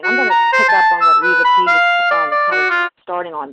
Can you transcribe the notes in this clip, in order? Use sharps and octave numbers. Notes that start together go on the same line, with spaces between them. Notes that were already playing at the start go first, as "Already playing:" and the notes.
F#4
A#5
C5
A5
E6
B4
B5
F5
D5
D5
F#4
F4